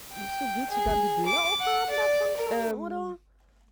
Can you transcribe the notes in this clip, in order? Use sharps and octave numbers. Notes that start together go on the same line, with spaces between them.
G5
G#4
D6
F#5
D5
A#4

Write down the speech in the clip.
Musst du, willst du dann die Bilder auch haben davon schon, Ähm, oder?